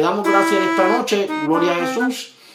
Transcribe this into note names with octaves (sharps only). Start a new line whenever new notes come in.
E4
D#4
D4
C4
B3